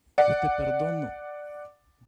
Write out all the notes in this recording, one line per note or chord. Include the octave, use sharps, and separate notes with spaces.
D5 F#5